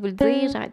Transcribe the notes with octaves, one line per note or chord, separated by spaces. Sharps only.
C#4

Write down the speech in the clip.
vous le dire, j'arrête